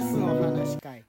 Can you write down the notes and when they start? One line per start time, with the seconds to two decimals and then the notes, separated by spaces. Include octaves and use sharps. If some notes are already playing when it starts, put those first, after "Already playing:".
Already playing: A#2 B3 F#5 A#5
0.13 D3
0.26 B4 D#5
0.40 D3
0.57 D5